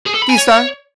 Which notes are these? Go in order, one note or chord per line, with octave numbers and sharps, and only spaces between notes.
G#4
A4
B5
G#5
C#5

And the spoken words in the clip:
第三，